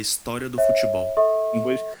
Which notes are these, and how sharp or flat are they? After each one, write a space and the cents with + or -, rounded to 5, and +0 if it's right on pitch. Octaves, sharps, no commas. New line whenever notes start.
C#5 -25 E5 -20
A4 +0 E5 -35 C#6 -40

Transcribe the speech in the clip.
história do futebol depois